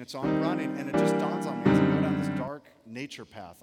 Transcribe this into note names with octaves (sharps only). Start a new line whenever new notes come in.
D#3 G3 C4 D#4
E3 G3 A#3 D4
F#2 D3 G3 C4 D#4